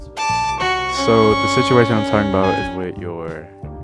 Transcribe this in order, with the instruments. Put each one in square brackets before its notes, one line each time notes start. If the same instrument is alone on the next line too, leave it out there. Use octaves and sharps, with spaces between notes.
[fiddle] A5 D6
[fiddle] F#4 [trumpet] C#6
[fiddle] C#4
[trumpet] G#5